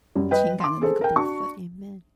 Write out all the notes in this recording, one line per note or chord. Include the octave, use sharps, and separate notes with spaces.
F#2 G3
B4 D#5 G5
C6 D6
G#4 A4 C5
A#4 G5
D4 F#4 C#6